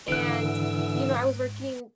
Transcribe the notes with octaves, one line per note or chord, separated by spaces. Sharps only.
G#2 D3 E3 E6 F#6 D7